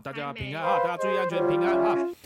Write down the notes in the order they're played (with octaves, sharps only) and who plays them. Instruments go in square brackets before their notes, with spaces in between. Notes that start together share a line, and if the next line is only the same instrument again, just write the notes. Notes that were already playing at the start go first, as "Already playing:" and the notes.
[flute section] B4 F5 B5 [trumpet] C5
[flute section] G#4 D#5 [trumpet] C5
[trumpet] G3 [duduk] F4 [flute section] F#4 C5 C#5
[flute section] C#4 C#5 E5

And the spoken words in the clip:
大家平安啊，大家注意安全，平安哈。